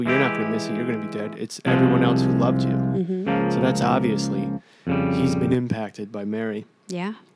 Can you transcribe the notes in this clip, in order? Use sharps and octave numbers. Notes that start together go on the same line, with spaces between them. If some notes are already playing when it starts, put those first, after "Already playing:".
E3 G#3 E4 G4
C2 C3 F3 G#3
C#2 C#3 F3 A#3
F2 C#3 G3